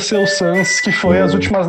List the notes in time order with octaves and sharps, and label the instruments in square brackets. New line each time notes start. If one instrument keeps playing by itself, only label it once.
[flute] D5
B6
[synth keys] F#2 [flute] A4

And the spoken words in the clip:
ser o Suns que foi as últimas